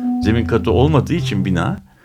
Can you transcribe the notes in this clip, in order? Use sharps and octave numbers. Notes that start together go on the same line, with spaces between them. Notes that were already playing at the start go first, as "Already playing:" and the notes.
Already playing: B3
F2
F2
C3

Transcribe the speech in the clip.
Zemin katı olmadığı için bina